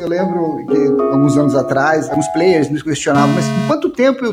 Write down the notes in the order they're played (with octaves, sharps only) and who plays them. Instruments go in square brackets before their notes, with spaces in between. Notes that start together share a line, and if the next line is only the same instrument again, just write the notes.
[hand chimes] G#5
C4 C#4 G#4 A#4
F4 E5 C#6 D#6
E5 F#5 G#5
[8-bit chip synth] C#3 A3